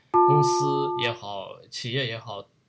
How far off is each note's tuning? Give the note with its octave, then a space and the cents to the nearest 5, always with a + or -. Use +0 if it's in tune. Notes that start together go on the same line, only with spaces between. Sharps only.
F4 +25 A5 +0 D6 +30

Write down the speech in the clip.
公司也好、企业也好，